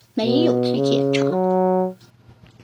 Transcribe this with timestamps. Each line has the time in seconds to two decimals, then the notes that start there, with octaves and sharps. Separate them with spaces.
0.25 B2
0.77 C#3
1.31 F#3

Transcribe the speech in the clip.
没有去检查。